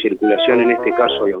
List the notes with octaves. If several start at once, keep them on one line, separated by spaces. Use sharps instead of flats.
F#5
E4
A#2
F4
B2
F4
C#2